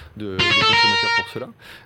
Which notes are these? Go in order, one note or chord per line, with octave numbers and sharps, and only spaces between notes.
F4
C#5
A4
A#4